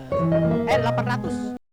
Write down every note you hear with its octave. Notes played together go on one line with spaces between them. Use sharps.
C#5
E3
D#5
A#3
E5
B2 D#5
G#3
B3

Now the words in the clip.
ekspektasi keuntungan Eh 800.